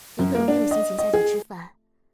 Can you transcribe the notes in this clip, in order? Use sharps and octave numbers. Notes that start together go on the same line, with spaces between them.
F#2
A#3
D4
D#5
D#5
G#4